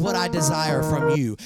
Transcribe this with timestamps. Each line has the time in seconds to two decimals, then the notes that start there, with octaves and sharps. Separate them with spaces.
0.05 A#3
0.37 D#4
0.68 D#3
1.01 A#4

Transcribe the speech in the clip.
what I desire from you.